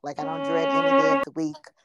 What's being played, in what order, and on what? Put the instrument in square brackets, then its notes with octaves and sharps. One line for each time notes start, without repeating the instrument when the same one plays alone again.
[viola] C#4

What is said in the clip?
Like I don't dread any day of the week.